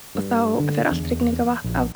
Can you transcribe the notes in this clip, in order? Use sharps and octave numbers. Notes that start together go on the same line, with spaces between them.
G2
D3
E2
A#1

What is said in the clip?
og þá fer allt regninga vatn af